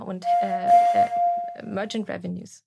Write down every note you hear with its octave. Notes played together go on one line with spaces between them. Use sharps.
F5
F5